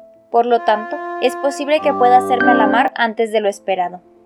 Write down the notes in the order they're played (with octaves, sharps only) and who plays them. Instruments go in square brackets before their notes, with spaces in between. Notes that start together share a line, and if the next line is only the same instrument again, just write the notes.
[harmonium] F4
G2 G4
[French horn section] C4 D4 [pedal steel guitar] G6